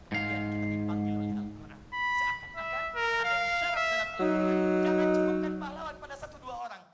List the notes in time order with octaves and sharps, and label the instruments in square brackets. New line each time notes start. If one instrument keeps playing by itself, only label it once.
[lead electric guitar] G#2 F5
[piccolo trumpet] B5
E5
A#4
F5
E5
[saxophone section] F#3 D#4